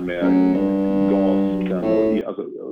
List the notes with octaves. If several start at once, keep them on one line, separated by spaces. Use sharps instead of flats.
F#2 A3
G2 G3
F#3
A2 A3